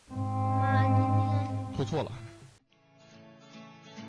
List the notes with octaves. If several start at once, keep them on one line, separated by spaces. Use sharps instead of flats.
G#2 C4